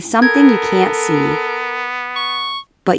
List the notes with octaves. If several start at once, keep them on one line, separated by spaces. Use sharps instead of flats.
B3 A4 A#4 G#6
C#6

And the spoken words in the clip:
something you can't see, but